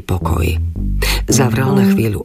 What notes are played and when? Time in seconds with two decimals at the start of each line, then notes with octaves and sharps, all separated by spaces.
0.21 E2
0.76 G1
1.29 A2
1.66 G3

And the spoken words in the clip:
pokoj. Zavrel na chvíľu